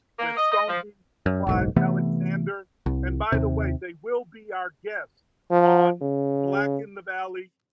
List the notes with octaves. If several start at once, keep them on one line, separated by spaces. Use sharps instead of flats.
A#3
D#5
D#5
F3
F#2
F#1 B1 G#2
C3 E3 A3 B3
C2
D#2 C3
F3
C#3